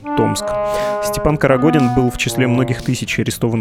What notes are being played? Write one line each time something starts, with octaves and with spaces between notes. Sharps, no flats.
D4
G#3
B3
A#2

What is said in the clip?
Томск. Степан Карагодин был в числе многих тысяч арестованных